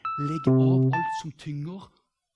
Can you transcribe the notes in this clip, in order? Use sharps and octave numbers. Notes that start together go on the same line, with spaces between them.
E6
C3
A5